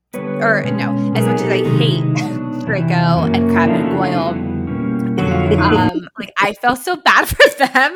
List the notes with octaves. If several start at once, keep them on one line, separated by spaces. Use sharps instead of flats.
D3 G3 B3 B4 C#5
B2 G#3 C#4
B2 F#3 B3 D#4 G#4 A#4
G4 A4
C3 D#3 G#3 D#4
E4
D#4
B2 F#3 B3 D4
E2 C3 E3 E4
F#2 C#3 F#3 A#3
E4
C#3 F3 A3 D4 D#4 F4
E4 F#4
D#4 F4
F2 D3 G3 B3 E4 F#4
B2 G3 A#3 C#4
F2 D3 F#3 F#4
F4
E4
D#4 F4
A2 F3 A#3 D4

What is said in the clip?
or no, as much as I hate Draco and Crabbe and Goyle, um, like I felt so bad for them.